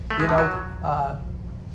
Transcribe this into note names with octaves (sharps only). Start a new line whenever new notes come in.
A3
G#3
D3
F#3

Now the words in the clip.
You know, uh,